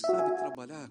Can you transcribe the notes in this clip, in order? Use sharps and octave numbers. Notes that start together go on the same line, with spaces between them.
E5
F#4
E5
G#5